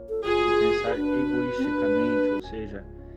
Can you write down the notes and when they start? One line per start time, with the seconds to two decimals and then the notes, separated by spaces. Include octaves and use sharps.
0.09 A4
0.25 F4 G#4
0.95 D4 B4
1.58 C4
1.65 D4